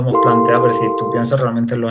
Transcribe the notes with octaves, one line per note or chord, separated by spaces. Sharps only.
E4 G4 A4 A#4 F5 C6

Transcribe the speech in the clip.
hemos planteado, pero si tú piensas realmente en los